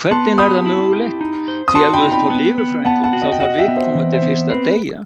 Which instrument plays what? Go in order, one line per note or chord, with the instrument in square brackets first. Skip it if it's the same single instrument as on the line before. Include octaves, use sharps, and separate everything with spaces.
[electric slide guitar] B3 [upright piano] A5 C6
[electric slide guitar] G4 [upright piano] B5 D#6
[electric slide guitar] E4
G4
D#4
C5
[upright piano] D#6
[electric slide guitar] F#4 [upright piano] A5 C6
[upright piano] G5 B5
[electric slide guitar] D#4
[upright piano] G5 B5
[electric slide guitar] B3
B3
[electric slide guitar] B3 [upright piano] F#5 A5
[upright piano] F#5 A5
[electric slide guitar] F#4
[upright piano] D#5 F#5
G5
[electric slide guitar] F#4 [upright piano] D#5 F#5
[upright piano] E5 G5
[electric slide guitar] B3
[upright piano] C5 E5
[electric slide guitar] E3
[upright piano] C5 E5
[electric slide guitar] B3
[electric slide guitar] C4 [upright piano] B4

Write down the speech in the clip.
hvernig er það mögulegt? Því ef þú vilt fá lifu frá einhverjum þá þarf viðkomandi fyrst að deyja